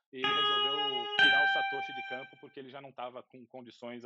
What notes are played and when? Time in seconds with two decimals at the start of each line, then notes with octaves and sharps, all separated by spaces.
0.24 G#4
1.19 G5